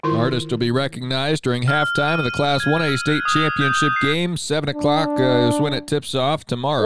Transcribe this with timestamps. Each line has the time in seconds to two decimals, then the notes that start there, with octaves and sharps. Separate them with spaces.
0.03 D#3 E4 F4 A#4 C6
1.68 F6
2.08 D#7
2.60 G#6
2.88 E6
3.07 F#6
3.25 D#6
3.61 G6
3.96 C7
4.73 D4